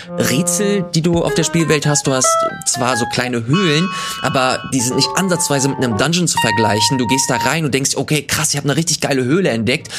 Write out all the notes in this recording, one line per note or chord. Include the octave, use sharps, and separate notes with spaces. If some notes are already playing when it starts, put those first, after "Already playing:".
F3
G#4
D#4
C4
G#5
C4
E5
G5
F4
G#5
F#4
C#6 E6 F#6 G6 F#7
A4
G4
C#5
C6
A5
G5
A#4
G#3
F#4
A#5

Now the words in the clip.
Rätsel, die du auf der Spielwelt hast. Du hast zwar so kleine Höhlen, aber die sind nicht ansatzweise mit einem Dungeon zu vergleichen. Du gehst da rein und denkst, okay, krass, ich habe eine richtig geile Höhle entdeckt.